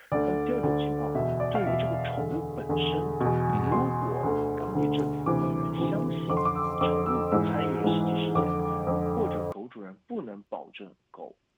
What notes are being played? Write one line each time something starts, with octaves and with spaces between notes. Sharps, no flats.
D2 D3 D5
D2 D3
E2 B2 E5
D5
F5
E2 B2 E5
E2 D3
E2 D3
E2 B2
E2 B2 C6
D2 D3
D2 D3
D2 C3 E3 D6
D2 C3 E3
F2 D3 D6
C6
D6
E6
F2 D3 D6
E6
G#2 E3 E6
G#2 E3
F2 D3 D6
F2 D3